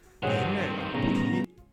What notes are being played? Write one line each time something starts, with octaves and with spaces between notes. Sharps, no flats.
G2 C3 D#3 C4 G#4 C#5 F#5
A2 C#3 G3 B3 A#5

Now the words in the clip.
您这个不提